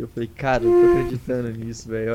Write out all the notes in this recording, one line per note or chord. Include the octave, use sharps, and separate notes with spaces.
F4